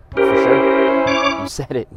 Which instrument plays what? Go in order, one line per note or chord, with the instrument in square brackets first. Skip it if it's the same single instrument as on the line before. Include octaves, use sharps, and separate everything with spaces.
[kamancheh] C#4 E4 [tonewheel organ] G4 A#4 [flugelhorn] C5
[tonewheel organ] C#5 D6